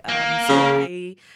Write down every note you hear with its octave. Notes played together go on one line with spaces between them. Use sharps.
A#3
C#3